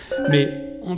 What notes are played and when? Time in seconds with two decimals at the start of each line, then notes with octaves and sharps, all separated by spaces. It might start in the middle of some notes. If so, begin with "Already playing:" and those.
0.11 C5
0.18 C#4
0.24 C#5
0.31 D#4